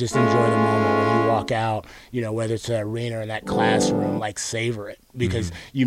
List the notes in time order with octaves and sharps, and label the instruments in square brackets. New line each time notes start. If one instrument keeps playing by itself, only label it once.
[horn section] G#3 A3 C#4 F4
[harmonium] D3 E3 F3 G3 B3 D4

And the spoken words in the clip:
Just enjoy the moment when you walk out. You know, whether it's an arena or in that classroom, like savor it because you